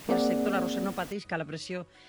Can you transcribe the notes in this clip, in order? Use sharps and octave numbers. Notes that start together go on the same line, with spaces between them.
A#3 C4 G#4 D5 F#5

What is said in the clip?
que el sector arrosser no patisca la pressió